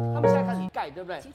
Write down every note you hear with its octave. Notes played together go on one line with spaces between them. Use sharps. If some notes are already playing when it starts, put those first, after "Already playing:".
Already playing: A#2
F#3 A#4 C#5